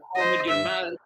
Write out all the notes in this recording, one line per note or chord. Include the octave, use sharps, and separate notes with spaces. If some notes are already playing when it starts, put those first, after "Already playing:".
C5 D#5
E5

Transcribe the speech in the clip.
How I Met Your Mother.